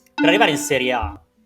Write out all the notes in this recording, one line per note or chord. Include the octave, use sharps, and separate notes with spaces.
D4